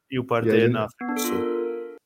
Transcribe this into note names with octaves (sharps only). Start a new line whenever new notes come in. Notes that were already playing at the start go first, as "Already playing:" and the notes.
B3
D4
A4
F4
A#4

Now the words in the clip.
E o Partey aí- na África do Sul.